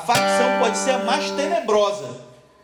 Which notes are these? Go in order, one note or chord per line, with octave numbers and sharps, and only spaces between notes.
G3 D4